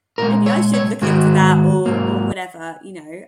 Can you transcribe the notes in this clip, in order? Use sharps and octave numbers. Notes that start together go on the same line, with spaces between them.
A#2 G#3 A#4
C#5
C#5
G#2 D#3 G#3 F#4
G#2 F#3 A#3